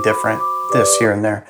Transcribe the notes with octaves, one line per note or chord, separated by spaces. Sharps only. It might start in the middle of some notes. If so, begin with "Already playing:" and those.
Already playing: F#4 C5 D6
B5
D6
G4 B4 D5 D6